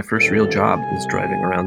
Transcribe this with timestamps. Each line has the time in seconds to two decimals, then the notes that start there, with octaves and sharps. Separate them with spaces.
0.15 D#1 A4
0.76 C2 G#5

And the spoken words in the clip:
first real job was driving around